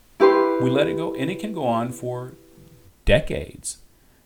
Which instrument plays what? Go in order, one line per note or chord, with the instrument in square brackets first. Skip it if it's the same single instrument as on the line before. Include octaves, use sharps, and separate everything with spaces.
[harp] E4 G4 B4 C6